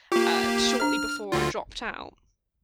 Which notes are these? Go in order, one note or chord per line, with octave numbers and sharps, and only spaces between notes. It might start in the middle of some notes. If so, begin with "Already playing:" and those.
A#3 F4 G4
D4 C5 F6
D2 D3 F4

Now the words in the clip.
uh, shortly before I dropped out